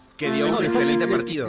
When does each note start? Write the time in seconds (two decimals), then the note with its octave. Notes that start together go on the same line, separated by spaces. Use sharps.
0.23 A3 F4
0.61 A#3 F4